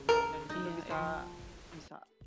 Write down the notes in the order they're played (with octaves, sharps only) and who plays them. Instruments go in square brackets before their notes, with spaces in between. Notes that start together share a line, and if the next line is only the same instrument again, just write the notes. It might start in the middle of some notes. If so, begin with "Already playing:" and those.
Already playing: [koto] C#3
[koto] A4 [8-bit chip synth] A#4
[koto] D#4
F3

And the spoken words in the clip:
dan di situ Iya, bisa bisa